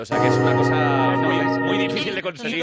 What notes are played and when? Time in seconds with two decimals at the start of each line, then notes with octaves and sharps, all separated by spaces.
0.12 G#2 B2 C#4 A#4 D#5 A#5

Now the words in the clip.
O sea, que es una cosa no muy, ves. muy difícil de Y conseguir.